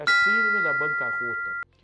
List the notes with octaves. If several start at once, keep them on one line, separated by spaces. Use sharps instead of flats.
F6 B6